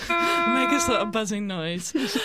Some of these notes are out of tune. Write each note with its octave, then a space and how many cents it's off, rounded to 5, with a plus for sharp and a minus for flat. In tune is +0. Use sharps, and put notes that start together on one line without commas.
F4 -40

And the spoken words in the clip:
make a sort of buzzing noise.